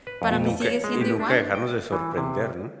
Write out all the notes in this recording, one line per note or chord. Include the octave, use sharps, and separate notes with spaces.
B4
F2
C#5
G#3
G4
D4
G5
E3
C3